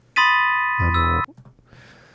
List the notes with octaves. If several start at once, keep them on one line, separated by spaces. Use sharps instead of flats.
B5 C6 D#6 A6 B6 D#7
E6